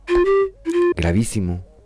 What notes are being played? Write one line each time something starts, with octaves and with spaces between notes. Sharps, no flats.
F4
G4
E4
F4